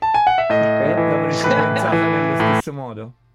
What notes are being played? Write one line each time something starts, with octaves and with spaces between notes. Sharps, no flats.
A5
G#5
F#5
E5
A2 D#5
E3
A2 B4
E3
A2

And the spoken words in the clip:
Ok? L- l'avresti pensata nello stesso modo?